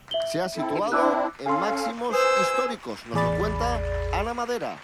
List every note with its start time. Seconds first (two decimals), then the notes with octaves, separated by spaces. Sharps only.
0.11 E5 F#7 G7
0.57 C4 E4 A4
0.92 C4 D4 E4 D6 E6 F#6
1.46 C#4 A4 F5 G#5 C6
2.13 B4 C5 G#5 D#6 E6
3.14 A1 E2 G#4 D5 B5 A6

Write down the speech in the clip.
Se ha situado en máximos históricos. Nos lo cuenta Ana Madera.